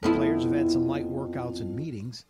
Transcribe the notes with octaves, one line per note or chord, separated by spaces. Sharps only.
F2 B3 E4